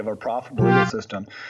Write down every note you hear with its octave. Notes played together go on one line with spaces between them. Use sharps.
B2 F#3 F4 G4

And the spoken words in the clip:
of a profitable legal system.